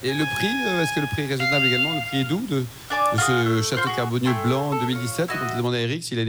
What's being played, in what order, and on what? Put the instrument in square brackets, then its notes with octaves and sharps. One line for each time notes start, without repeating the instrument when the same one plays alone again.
[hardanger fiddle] G#5
[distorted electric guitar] F5
[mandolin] D4 D5 G#5 D6
F4 F#4 G#4 D#6
A3
F4 C5 F#5 F6
F#4 G#4
A3 G5 G#5 C6
A4
F4 C#5
E4 F#4 D#5